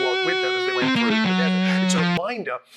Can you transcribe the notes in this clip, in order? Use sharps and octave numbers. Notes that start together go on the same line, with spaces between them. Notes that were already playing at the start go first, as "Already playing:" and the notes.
Already playing: F#4
C4
A#3
A3
F#3
F3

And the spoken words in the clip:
was with them as they went through the desert. It's a reminder